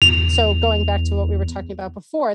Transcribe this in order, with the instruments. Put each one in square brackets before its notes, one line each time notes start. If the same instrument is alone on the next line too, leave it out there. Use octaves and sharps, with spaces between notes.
[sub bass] E2 [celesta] F7